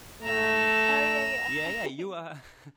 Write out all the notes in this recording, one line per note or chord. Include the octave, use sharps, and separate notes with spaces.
A3 A#5 E6